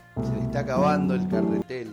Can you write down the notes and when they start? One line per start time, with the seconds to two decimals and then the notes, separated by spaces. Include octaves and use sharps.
0.16 C2 B2 A3
0.74 F#2 D3 F#3 B3
1.31 F#2 E3 A3 D4 G4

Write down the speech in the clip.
se le está acabando el carretel.